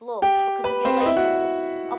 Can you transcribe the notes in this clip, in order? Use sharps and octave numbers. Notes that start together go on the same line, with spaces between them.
G4 G5
B4 B5
C4 C5
D#5
E4 E5
F#4 F#5